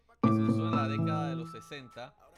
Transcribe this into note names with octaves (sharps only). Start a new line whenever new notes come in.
A2 D6
A2
A2 E6
E3